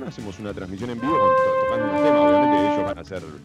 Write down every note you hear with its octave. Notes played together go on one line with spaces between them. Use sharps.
C5
D4